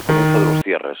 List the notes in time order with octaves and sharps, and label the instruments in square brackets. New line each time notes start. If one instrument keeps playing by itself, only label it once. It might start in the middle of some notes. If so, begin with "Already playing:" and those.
[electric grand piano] D#3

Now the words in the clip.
el comienzo de los cierres,